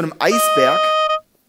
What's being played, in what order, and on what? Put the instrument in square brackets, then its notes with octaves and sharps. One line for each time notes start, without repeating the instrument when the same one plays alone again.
[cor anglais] D#5
D#5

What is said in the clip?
einem Eisberg.